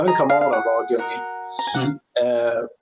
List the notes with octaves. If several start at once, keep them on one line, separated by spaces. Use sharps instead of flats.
G#4 D#5 A#5
F5
F5
F#5
F#4 A#4 D#5 F#5
A#5
G#5
F#5
F5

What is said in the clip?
Även Camaron var gungig. Mm. Eh,